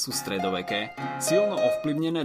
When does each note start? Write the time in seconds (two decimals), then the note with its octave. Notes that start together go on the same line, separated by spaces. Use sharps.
0.10 C#3 F3 C4
0.39 F5
0.69 F5
0.97 C#3 F3 C4
1.27 D#5
1.57 D#5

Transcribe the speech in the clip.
sú stredoveké, silno ovplyvnené